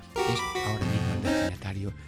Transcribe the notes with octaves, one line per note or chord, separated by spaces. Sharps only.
F#4 G4 A#4
B5 D6
F#4 B6
F2 B2
C4 C#4 D#4